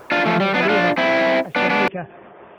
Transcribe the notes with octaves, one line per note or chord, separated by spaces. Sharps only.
D4 F4
F3 A3
G3
B3 D4
E4
D4 F4
C4 E4
B3 D4
B3 D4